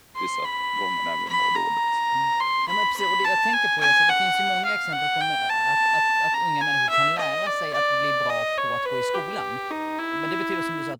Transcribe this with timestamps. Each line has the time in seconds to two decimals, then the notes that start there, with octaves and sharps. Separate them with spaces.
0.16 C6
0.44 B5
1.28 B5
1.56 A#5
2.40 C6
2.68 B5
2.97 B5
3.24 A5
3.53 G#5
3.80 G#5
4.09 F#5
4.65 F5
4.93 F#5
5.21 G5
5.49 A5
6.33 A#5
6.61 G#5
6.89 E5
7.18 D#5
7.46 D5
7.73 D5
8.29 D#5
8.58 C#5
8.85 B4
9.14 G4
9.70 D#4
9.99 E4